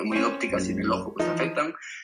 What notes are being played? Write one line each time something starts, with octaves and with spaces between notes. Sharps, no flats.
C4 C#4
A#1 F#2
E3 F3 D#4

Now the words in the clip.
muy ópticas y en el ojo pues afectan.